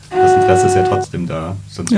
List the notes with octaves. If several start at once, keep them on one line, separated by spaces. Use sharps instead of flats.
F#4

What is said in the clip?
das Interesse ist ja trotzdem da, sonst ja.